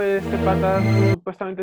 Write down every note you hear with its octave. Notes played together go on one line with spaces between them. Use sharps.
E2 A#3
A2 G3 C7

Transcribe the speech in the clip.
este pata supuestamente